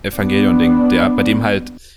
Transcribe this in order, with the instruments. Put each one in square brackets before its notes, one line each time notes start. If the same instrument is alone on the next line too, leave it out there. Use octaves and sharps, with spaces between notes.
[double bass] B3 D4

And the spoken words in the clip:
Evangelion-Ding, der, bei dem halt